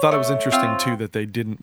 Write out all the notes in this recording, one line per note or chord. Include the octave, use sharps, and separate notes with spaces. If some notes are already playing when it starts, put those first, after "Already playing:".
Already playing: C#5
A3
C4 F4